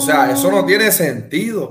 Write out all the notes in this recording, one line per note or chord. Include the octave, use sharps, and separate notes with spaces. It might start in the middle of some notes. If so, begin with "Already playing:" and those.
Already playing: C#4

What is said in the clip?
sea, eso no tiene sentido.